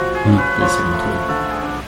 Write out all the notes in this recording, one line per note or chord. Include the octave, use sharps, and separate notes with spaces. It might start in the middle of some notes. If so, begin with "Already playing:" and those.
Already playing: F3 F#4
G#4
C#4
B4
F3 C#5
A3
D3 A4
G#4
D4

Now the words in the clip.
Mm. Dieselmotorer.